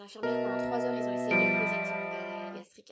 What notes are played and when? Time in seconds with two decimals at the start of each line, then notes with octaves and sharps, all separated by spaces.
0.23 B2 A#4 D#5 E5 A5
1.31 F3 G3 D7